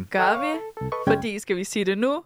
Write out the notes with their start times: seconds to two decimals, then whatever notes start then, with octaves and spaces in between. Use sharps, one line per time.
0.18 A4 D#5 F#5 G5 F6
0.34 C#5 F5 C#6
0.54 A4
0.77 C2 A4
0.92 A4 B4 D#5 C#6
1.07 F#2 C#3 G#3 C#4 G5 G#6